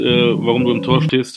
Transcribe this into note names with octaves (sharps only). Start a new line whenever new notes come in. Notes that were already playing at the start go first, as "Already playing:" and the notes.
D#3 F3 G3
C#4 B4 C5
D#3 E3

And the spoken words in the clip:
warum du im Tor stehst.